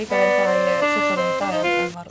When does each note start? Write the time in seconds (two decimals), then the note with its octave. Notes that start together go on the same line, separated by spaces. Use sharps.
0.11 B3 D5
0.47 C4
0.82 D4
1.17 C4 D#5
1.41 D4
1.52 D#4 C5
1.63 F4
1.69 B4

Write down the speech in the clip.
líka verið það að ég er fullorðin í dag en, en var